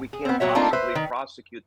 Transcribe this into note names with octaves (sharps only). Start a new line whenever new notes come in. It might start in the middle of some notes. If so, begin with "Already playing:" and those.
G#4
B3 C4
A#2 F#3 F#4 C#5 E5
A3 A#3 C4 D4 D#4 F4
B4 C5 E5
D#3